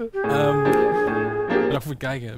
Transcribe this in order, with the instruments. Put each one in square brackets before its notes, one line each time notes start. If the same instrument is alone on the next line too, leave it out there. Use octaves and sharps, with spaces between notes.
[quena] G4
[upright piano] A2 [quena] G#4
[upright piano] F3 A#3 D4 G4
A2
F3 A#3 D4 G4